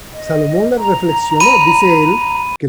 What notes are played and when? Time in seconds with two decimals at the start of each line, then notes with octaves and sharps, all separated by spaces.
0.14 D#5
0.78 A#5
1.40 B5 D#7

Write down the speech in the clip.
Salomón las reflexionó, dice él, que